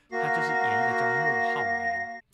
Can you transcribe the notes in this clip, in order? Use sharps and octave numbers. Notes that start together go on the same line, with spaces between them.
A#3 F#4 F5 A#6